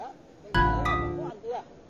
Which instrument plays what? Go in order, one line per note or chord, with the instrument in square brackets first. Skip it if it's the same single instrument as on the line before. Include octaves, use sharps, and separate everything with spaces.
[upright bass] D1 A1 [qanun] D3 F3 [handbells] B5 F#6 G#6
[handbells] D6 D#6 B6